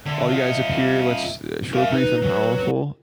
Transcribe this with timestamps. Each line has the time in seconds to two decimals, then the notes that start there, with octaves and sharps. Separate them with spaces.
0.06 D3 E5
0.30 F4 D#5
1.74 A#4 E5 F5
1.92 D#4 B4
2.22 F#3